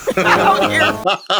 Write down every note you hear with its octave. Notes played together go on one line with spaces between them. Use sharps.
A#2 F3 D4 G#4
F#3 G#3 C#4 D#4
G#2
A3